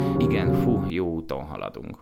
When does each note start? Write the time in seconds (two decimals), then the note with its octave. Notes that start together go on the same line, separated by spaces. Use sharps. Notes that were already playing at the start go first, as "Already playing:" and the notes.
Already playing: D#2 C#3 F#3
0.15 D#2
0.45 C#3 F#3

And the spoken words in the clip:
igen, fú, jó úton haladunk.